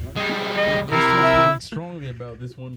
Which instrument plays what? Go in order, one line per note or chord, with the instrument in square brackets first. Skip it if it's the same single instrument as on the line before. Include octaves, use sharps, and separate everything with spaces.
[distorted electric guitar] G3 G#3
[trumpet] D#5
[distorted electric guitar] C3 [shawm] E4 [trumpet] A#4
[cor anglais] E5